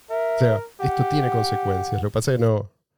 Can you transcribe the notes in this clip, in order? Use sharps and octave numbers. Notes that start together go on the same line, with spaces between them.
A#4 E5
G4 F#5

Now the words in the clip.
O sea, esto tiene consecuencias. Lo que pasa es que no